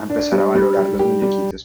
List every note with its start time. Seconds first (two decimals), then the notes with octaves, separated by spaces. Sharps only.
0.10 D4
0.32 G3
0.55 G3
0.77 G4
0.99 G4
1.22 G3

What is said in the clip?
a empezar a valorar los muñequitos